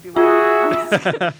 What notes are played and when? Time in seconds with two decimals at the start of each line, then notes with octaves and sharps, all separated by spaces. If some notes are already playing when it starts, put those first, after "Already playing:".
0.16 F4 F#4 G#4 E5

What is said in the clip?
be wearing a mask